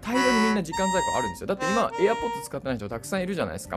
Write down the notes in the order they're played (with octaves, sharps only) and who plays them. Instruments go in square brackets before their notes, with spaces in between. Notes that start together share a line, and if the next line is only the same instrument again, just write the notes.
[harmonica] F#3 B5
A#5
C4
A#4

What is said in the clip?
大量にみんな時間在庫あるんですよ。だって今、AirPods 使ってない人たくさんいるじゃないですか。